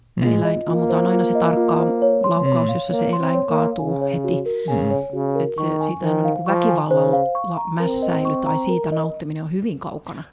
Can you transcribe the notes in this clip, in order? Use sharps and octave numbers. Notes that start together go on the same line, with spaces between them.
G#3 F4
D#5
A#3 F4
C5
F4
D#5
F4
C5
C#5
C6
C#5
F5
A#3 C#5
C6
C4
C#5
A#3
F5
C#3 G#5
C#5
F#4
A#4
C#3 G#5
C#5
C#3 F#4
A#4
D#3 C#6
G#5
D#3 C5
F5
F3 C#6
G#5
C#3 C5
F5
C#6
A#5
C4 A#4
D#5
C#6
A#5
A#4
D#5